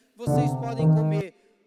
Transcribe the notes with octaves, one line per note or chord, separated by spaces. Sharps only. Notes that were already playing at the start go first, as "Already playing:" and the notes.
D3
C3
D#3